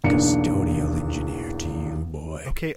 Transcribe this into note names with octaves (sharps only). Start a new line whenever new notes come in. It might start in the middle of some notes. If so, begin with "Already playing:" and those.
B1 E2 D3 A#3 D4 C#7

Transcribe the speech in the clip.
custodial engineer to you, boy. Okay,